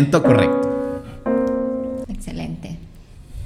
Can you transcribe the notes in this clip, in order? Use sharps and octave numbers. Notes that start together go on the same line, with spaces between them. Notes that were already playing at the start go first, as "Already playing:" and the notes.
B3 C#4
A#3 C4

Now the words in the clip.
correcto. Excelente.